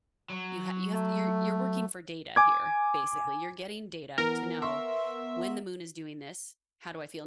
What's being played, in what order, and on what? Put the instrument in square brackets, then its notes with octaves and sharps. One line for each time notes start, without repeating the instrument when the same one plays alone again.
[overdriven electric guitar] F#3
[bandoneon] A3
[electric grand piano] G#5 D6 G#6
[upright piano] E3 [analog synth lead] B3 [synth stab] A#4
[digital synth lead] E5 [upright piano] C6 C#6 E6